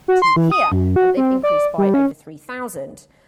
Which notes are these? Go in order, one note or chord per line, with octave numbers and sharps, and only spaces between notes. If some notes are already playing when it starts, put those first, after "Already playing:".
F#4
C6
E3
D#6
F#2
F#4
C4
D5
G3
C#4